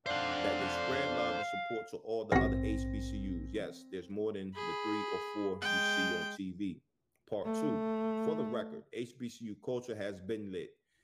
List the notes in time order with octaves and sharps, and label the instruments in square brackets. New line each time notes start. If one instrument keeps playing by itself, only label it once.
[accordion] F2 D4 [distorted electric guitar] C5 F#5 [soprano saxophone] F5
[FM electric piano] A#1 G#2 [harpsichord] E2 F#4 [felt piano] C4 A#6
[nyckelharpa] G#4 B5
G#3 G5
[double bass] A3